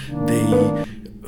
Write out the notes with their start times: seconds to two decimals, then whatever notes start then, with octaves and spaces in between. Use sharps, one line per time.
0.08 D#3 A#3 D4
0.52 B3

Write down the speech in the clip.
dei